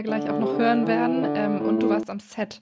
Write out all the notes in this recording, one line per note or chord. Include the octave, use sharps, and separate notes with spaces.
D3
D3
C3
D3
E3
E3
D3
A2
A2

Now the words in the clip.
gleich auch noch hören werden, ähm, und du warst am Set.